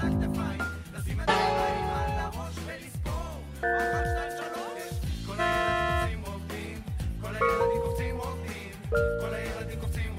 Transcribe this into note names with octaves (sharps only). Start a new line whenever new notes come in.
G#1
F6
F#3 G#4 A4
F4 A#4 F5 F#6 G6 A6
F4 E5
A#4 C5 C#6 D#6 F6 C#7
A#4 C5 A#5
A#4 D5 F6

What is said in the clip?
הכתפיים, לשים את הידיים על הראש ולספור. אחת, שתיים, שלוש. כל הילדים קופצים רוקדים, כל הילדים קופצים רוקדים, כל הילדים קופצים